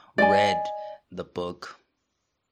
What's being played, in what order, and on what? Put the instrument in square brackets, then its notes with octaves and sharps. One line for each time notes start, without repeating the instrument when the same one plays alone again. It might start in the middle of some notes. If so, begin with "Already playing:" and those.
[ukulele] D5 D#5 G#5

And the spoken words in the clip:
read the book